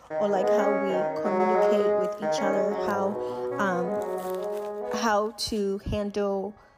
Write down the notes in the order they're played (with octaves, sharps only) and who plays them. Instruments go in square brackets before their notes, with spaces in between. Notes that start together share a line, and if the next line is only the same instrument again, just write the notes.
[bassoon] D#3
G#3
B3
G#3
C#4
D#3
F#3
F#3
G#3
D#3
C#4
G#3
F#3
G#2
B2
B2
C#4
B3
G#3
F#3
F#3
G#3
G#3
B3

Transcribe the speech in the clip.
or like how we communicate with each other, how um how to handle